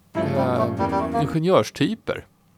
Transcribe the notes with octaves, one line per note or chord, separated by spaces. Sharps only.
G2 F3 A3 C#4 E4
G3
A3
E2 E3 G3 A#3 C#4
G3
A3
A#3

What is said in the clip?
eh, ingenjörstyper